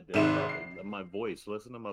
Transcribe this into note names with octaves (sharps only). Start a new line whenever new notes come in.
G#1 G#2 C3 D#3 E5 E7
C7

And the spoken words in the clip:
did talk. My voice. Listen to my